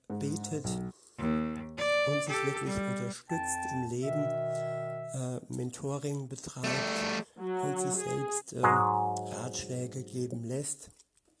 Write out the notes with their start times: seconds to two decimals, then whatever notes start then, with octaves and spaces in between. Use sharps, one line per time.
0.10 G#2
0.64 B1
1.18 D#2
1.77 D5
2.27 G4 A4
2.65 G3
3.30 F2 G5 A5
4.03 B2 D#3 E5
6.64 G3 A3
7.40 F#3
7.98 G#4
8.63 G#2 F#3 G#3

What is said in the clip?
betet und sich wirklich unterstützt im Leben, äh, Mentoring betreibt und sich selbst äh, Ratschläge geben lässt,